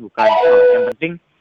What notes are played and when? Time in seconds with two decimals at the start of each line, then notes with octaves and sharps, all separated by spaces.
0.19 A5
0.24 E5
0.30 B5
0.36 F#5
0.41 B4